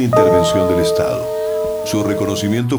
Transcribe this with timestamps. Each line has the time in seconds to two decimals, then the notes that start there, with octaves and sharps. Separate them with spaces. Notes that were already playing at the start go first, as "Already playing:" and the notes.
0.13 A4 D#5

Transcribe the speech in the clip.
intervención del Estado. Su reconocimiento